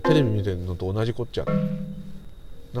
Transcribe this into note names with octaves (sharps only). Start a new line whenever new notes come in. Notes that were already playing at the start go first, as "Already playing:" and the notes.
C4 F4 B4 C5
D#3 F#3 G3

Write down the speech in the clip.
テレビ見てるのと同じこっちゃと。